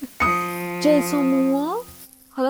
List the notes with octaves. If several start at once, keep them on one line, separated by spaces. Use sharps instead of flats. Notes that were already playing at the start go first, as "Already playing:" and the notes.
F3 D#6 C#7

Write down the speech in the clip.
جیسون موما. حالا